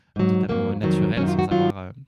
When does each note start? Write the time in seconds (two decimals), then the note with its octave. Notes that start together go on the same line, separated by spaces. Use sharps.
0.16 G#2 F#3
0.49 F2 D#3 F#3 A#3
0.83 F2 D#3 F#3
1.17 F#2 D#3 F#3 C#4
1.28 F4
1.39 F#4
1.51 D#3 F#3 F4